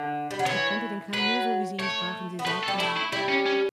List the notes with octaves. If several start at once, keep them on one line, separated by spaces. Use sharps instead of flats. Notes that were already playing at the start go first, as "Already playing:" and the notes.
Already playing: D3
G3
F#3
E3 C#5
F#3 B4
A3 C#5
B3
A3 B4
A4
G3
A3 E4
E4
G3 E4
C#4
C#4